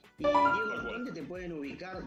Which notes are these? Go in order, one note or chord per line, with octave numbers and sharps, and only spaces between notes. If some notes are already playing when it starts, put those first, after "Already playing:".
D5
B5
F6